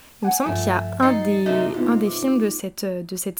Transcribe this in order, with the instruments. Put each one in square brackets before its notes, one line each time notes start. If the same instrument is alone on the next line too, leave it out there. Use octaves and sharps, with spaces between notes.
[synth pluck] F#5 G#5
[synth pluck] G2 F3 [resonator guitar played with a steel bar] A3
[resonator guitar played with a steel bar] D#4 [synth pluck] A6 C7 C#7
[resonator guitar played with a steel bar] C3 A3 D#4
[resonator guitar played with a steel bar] C3 [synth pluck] B3 D#4 F4
[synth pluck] D6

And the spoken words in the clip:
il me semble qu'il y a un des, un des films de cette, de cette